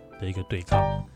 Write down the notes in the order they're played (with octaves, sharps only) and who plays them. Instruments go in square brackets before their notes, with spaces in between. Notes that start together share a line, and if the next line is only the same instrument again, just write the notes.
[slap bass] G1 [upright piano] D5 G5 A#5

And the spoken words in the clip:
的一个对抗，